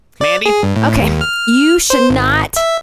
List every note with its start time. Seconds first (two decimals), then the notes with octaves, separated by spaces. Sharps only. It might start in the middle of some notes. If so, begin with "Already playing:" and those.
0.21 D5
0.46 G#4
0.63 G2
0.76 A2
1.01 D#2
1.21 F6
1.90 C5
2.10 G#1
2.56 E5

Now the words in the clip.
Mandy, Okay. You should not